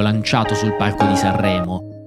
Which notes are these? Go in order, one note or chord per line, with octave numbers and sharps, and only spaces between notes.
G#4 G5 A#5
C#4 G5
D#5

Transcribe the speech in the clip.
lanciato sul palco di Sanremo.